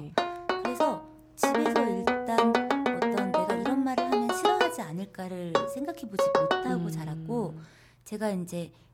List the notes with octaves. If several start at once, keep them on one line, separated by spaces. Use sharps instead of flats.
F4
F#4
F4
D#4
C#4
A#3
A#3
A#3
B3
A#3
B3
C#4
B3
A#3
B3
D#4
A#3
C#4
F4
G#4
F#4
G#4
B4
C#5
C#5
C#5
F#4